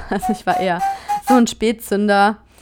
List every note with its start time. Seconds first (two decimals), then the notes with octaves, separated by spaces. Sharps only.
0.22 F#5
0.51 F#5
0.80 G5
1.09 G#5
1.27 G#5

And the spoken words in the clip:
Also ich war eher so ein Spätzünder